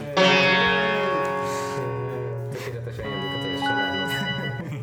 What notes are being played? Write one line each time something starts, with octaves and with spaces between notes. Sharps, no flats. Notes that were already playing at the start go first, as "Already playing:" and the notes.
C#3 F#3
C#3 B5
G#5 F#6